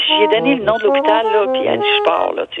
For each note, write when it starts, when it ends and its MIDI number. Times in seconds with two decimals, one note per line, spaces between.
0.10 0.32 63
0.35 0.55 52
0.59 0.70 38
0.75 0.82 90
0.87 1.00 61
1.03 1.17 63
1.24 1.39 69
1.45 1.62 60
1.63 1.79 46
1.79 2.08 68
2.11 2.26 75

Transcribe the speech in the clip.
j'ai donné le nom de l'hôpital, là, puis elle a dit, je pars, là, tu